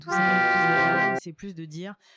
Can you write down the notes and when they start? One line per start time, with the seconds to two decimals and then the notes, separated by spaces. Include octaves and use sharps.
0.08 F#3 F4 G4
0.26 B2
0.43 B2
0.61 E3
0.77 C3
0.94 C3